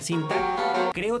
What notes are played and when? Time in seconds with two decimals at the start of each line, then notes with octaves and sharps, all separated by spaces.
0.12 A#4 C#5
0.30 F#3 G4 G#5
0.57 B3 F5 A5
0.74 F#3 A#4 C5 C#5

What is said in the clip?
cinta. Creo